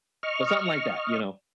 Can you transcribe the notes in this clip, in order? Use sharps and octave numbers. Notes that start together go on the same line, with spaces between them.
D#5 C#6 F6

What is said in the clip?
but something like that you know